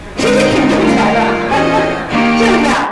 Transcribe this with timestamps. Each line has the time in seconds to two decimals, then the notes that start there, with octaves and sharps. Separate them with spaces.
0.15 D3 G#3 C4 D#4
0.78 D#3 G3 A3 F4 A#4
1.48 E2 A#2 C#4 C5 D#5
2.08 D#3 A#3 G4